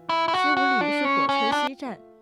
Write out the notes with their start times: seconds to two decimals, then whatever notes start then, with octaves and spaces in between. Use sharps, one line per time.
0.09 E4
0.28 E4
0.34 F#4
0.57 F#4
0.81 D4
1.05 C#4
1.29 C#4
1.52 D4